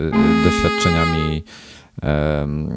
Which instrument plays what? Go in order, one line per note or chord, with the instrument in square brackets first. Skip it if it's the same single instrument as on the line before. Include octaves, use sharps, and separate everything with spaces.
[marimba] A3 C4 [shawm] G#4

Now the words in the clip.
y, doświadczeniami